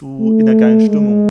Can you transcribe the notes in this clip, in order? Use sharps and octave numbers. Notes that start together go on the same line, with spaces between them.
A3
G#3